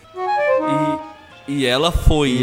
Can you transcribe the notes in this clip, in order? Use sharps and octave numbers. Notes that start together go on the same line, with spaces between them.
F#4
G#5
D5
C5
D#4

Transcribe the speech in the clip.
E, e ela foi Uhum.